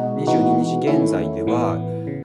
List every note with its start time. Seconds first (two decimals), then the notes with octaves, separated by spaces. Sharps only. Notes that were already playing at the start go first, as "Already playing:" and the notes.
Already playing: B2 G#3 D#4 F#4
0.27 E3 G#3 B3 D#4 F#4
0.87 D#3 A3 C#4 E4
1.47 A2 E3 B3
2.07 C#3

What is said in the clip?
22日現在では